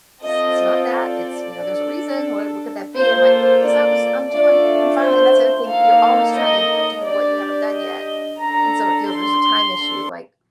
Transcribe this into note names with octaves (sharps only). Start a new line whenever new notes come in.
C4 F4 A4 D#5
D5
D4 A4
A#3 F4 A4 C5
D5
A3 D4 F4 A4 D5
C5
A#3 D#4 A4 F5
D#5
D4 G4 D5
D#5
D4 A4 A#5
C6
D4 A4